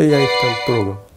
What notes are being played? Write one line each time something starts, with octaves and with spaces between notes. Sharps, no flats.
B4 D5 F#5 C7